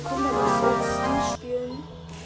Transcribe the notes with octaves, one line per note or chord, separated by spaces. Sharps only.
F4
G4
C3 G3 A#3 F4 G#4
G4
G4 A#4
D#5 G5
G#5 C6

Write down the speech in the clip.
komm, dann lass jetzt Dings spielen.